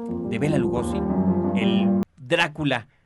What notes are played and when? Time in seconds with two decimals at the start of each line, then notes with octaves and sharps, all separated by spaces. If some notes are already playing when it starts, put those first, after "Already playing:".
Already playing: A#3
0.09 F2
0.24 G3
0.43 C#2
0.58 F3
0.76 D#2
0.93 G3
1.10 F#2
1.28 F3
1.44 G2
1.61 G3
1.78 A#2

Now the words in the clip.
de Bela Lugosi, el Drácula,